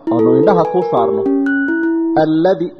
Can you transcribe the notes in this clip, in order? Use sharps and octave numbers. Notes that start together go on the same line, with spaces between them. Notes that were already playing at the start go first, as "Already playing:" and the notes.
E4
A4
B4
G#5
A#4
G4
C#4
F#6
E4
E4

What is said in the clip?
oonu indhaha kuu saarno alladii